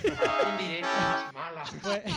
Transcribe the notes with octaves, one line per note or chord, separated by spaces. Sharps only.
C#4 D#4 G#4 E5 F5
C#4 E4 G4 A4 C#5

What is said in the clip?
Indirecta más mala.